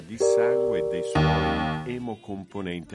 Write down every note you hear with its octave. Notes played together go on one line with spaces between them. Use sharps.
G4 A#4 D5
D#2